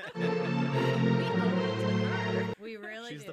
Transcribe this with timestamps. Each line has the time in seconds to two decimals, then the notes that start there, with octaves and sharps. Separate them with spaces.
0.12 C#3 F3 A#3 A4 A5
0.41 A4 A5
0.68 C3 F3 A3 A#4 A#5
0.96 A#4 A#5
1.24 A2 F#3 A3 A#4 A#5
1.52 C5 C6
1.80 A2 F#3 A3 C5 C6
2.08 A#4 A#5